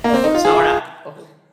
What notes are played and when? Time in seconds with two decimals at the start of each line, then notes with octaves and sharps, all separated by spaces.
0.04 A#3
0.14 C4
0.24 D#4
0.35 F4
0.45 G#4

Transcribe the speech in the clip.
Ojo, sí. Ahora, Ojo.